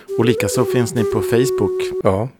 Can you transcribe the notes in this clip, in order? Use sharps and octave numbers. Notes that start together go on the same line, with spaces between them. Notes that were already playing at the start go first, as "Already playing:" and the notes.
G4
A4
B4
G4
F#4
G4
F#4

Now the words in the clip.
Och likaså finns ni på Facebook. Ja.